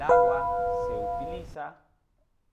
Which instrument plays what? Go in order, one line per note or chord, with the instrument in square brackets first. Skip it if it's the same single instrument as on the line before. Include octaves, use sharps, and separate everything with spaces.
[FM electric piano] B4 F5